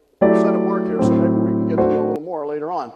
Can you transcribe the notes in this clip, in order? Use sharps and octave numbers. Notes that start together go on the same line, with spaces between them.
F#3 A3 E4 G4 D5
A2 F#3 C4
A3 D4 F#4 C5